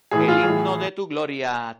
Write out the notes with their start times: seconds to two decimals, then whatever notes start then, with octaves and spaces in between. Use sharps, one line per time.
0.11 A2 E3 G#4
0.28 F4
0.43 A2 E3 G#4